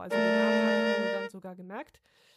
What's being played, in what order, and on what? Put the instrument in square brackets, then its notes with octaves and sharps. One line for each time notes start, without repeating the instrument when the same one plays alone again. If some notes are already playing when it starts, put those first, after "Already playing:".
[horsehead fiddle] A3 [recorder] A#4 [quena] D5